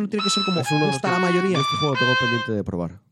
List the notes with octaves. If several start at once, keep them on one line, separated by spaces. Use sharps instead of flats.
E6
G#5
F#4
D6
C5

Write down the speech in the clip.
no tiene que ser como Es uno gusta a la mayoría. Yo este juego lo tengo pendiente de probar.